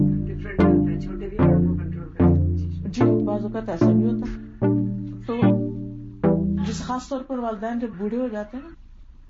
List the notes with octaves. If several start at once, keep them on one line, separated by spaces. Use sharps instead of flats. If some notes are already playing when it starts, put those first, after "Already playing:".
Already playing: F2 D3 G3 D4 F4
F2 D3 G3 D4 F4
F2 D3 F3
F2 D3 F3
A#2 A3 D4 F4
A#2 A3 D4 F4
A#2 G3 D4
A#2 G3 D4
E2 E3 G3